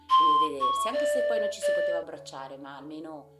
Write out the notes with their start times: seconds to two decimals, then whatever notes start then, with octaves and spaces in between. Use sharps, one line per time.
0.10 C6
0.60 C#6
0.93 D5
1.62 D5